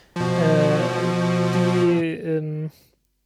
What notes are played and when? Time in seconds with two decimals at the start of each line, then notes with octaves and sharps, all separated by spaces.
0.16 B2 F3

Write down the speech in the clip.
äh, die, ähm,